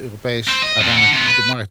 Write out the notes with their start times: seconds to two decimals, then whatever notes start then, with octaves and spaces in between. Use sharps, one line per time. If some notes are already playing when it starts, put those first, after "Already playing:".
0.49 C4
0.63 D#5
0.80 F2 C4
0.96 D3 F#5
1.13 C3 B3
1.28 B4